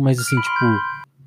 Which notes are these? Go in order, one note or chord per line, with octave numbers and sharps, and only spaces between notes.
F6
D7
B5
C6
G6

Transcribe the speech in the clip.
mas assim, tipo.